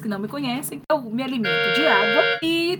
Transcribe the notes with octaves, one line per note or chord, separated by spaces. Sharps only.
A#4 C#5 F5 F#6 G6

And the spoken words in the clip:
que não me conhecem, eu me alimento de água e